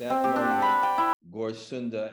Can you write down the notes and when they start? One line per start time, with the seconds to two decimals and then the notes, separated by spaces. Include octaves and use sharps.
0.10 C4
0.24 G4
0.36 D4
0.51 F#5
0.62 B5
0.83 G5
0.98 E4